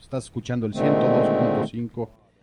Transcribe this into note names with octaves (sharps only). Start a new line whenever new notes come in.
A#2 D3 D#3 G#3 A3 C4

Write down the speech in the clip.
Estás escuchando el 102.5